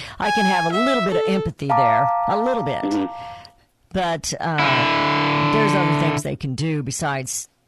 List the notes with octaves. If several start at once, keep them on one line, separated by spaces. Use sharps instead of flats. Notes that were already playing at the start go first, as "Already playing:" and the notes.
G#5
E5
A4
F5 A5 A#5 D6
D3 E4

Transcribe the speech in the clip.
I can have a little bit of empathy there, a little bit. Mm-hmm. But uh, there's other things they can do besides